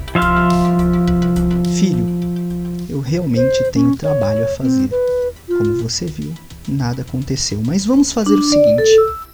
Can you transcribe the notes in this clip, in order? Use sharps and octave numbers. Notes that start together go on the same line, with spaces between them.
F3 E5 F5 C6 F6
C5
C#4
C#5
C4
B4
F4
D4
D5
A4
E6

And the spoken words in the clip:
Filho, eu realmente tenho trabalho a fazer. Como você viu, nada aconteceu. Mas vamos fazer o seguinte: